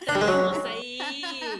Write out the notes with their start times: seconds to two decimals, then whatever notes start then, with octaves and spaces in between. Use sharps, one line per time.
0.09 D4
0.15 G3
0.21 G#3
0.28 F#3